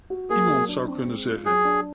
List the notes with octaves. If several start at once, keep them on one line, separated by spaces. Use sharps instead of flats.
F#4
A#3 G#4
F#3
D4
C4
G#3
F4
F#3 G#4
D4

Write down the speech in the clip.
Iemand zou kunnen zeggen,